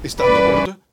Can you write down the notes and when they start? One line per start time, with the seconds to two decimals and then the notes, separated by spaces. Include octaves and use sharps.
0.20 G2 E3 G3 C#4 B4 D5